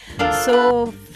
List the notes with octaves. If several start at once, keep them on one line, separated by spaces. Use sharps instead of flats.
D4 F4 A4 A#4
A#4
B4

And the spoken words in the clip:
mm. so